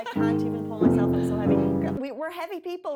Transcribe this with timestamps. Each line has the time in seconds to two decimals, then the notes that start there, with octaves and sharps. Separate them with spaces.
0.16 G#2 D#3 G#3
0.81 F1 E2 C3 F3 A3
1.45 F#2 C#3 E3 G3